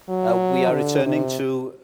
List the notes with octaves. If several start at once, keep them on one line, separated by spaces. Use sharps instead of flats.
F#3
D3
C3